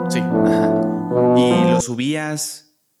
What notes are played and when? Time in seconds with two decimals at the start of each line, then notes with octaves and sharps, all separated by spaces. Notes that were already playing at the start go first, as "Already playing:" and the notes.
Already playing: F3 B3
0.30 A2 D4
0.70 F4
1.11 B2 B3
1.51 F3